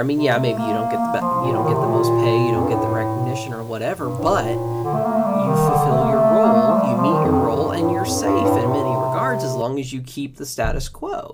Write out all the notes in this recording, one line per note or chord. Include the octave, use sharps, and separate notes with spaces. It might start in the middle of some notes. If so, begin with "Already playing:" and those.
C3
A3
A#3
A#3
F3
A#2
A2
D#3
C3
A#2
F2
G2
A2
G2
A2
A#2
D3
A3
A#3
A3
G3
D#3
D3
D3
A3
A#3
A3
A#3
A3
F3
G3
F3
D#3
F2
G2
A2
A2
F2
G2
G2
A2
C3